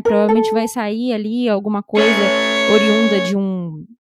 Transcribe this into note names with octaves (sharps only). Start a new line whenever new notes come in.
A#4
A4
A3 C#4 C#5